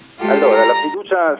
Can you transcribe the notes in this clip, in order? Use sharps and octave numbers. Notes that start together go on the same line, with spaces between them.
G#3 F4 G4 A4
A#5